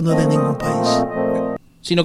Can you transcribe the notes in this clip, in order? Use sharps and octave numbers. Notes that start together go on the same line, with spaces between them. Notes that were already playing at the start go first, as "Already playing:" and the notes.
A#2 F3 A3 C4 D#5
D#5
A#2 F3 A3 C4 D#5
D#5
A#2 F3 A3 C4 D#5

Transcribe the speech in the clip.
no es de ningún país. sino